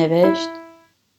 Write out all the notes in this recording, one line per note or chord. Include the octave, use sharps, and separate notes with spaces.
E4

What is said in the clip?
نوشت